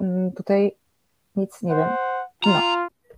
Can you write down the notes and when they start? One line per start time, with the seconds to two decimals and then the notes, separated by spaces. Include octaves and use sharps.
1.70 C5 F#5
2.44 F4 A#5